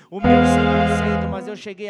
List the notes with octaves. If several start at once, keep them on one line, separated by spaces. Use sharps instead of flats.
E2 G#3 B3 G#4 C5 F5